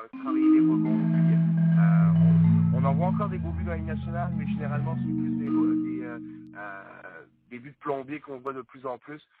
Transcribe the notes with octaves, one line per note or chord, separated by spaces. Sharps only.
C4
D#4
D#4
E3
A3
A3
E3
E3
E3
G#3
E3
E3
E3
G#2
E3
G#2
A3
C3
E3
A3
A3
A3
E2
E2
G#3
C3
G#3
C3
F3
G#3
G#3
C3
F#3
A#3
D#4
A#3
F#3
D#4